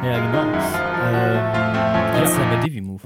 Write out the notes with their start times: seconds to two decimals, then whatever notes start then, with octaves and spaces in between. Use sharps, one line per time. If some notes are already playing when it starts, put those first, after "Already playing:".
Already playing: F#2
0.14 G#3 F4
0.34 D#3 D#4
0.53 F#2 E4
0.74 F3 F4
0.94 F3
1.13 F3 F#4
1.34 A3
1.54 F2 F4
1.74 A3 C4
1.94 F2 C#4
2.14 F2 D#4
2.34 A#2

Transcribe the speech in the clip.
Ja, genau. Ähm, Jetzt ja. ist er bei DiviMove.